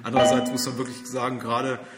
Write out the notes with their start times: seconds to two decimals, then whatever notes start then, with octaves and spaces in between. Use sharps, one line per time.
0.16 B3 D#5 G5 F#7